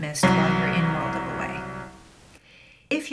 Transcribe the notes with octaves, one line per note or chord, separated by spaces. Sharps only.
C2 F#3 C7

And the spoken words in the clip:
missed while you're in World of Away. If